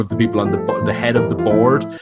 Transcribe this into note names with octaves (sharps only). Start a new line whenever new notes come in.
A#2 F3 A3 E4
F4
F4
G2 F3 A3 G4
A4
C5
A#2 F3 A3
F2 E3 G3 A#4
F4
A2 F3 A3 E4